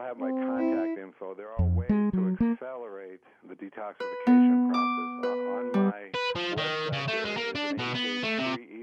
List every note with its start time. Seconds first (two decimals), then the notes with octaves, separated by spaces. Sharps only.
0.20 C4
0.58 E4
1.59 F2
1.89 G#3
2.13 F#3
2.40 A#3
4.00 B4
4.27 B3
4.74 D6
5.23 B4
5.74 G3
6.15 B4
6.36 F3
6.57 D#3
6.92 C#3
7.08 A3
7.25 G#3
7.37 A#3
7.55 D4
7.78 B2
7.94 B3
8.23 A3
8.38 C3